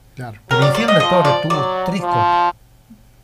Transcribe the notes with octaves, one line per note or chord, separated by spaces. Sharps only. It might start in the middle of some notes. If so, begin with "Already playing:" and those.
F#3 A#4
D5
D5
D#5
F3 D#5
D5
F#3 D5
F3